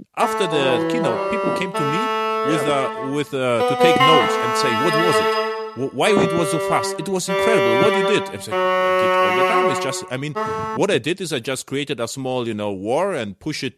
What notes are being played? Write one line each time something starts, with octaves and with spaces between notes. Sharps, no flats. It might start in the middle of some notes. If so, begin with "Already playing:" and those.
A3
E3
F#3
E3
F#3
G3
A3
B3
B3
C4
B3
A3
G3
G3
F#3
A3